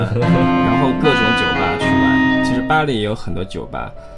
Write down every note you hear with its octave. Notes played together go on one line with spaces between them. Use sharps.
F2 E3 F3 D4
B3
C#3
F#2 C3 D#4